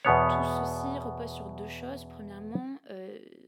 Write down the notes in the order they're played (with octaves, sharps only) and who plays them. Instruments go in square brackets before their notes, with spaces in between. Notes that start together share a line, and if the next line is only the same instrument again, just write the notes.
[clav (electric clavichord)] E2 B2 B3 C#5